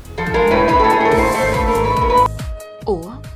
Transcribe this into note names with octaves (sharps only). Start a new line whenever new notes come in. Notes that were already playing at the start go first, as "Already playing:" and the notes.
F3 A4
G#3 A#4
A2 B4
A2 B4
A2 A4
G#4
A2 A#4
A#2 C5
A3 C5
A#2 B4
A3 A#4
A3 B4
A#2 A#4
B4